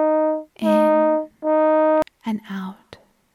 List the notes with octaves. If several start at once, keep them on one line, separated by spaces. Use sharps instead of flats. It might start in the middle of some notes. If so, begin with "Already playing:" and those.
Already playing: D#4
D#4
D#4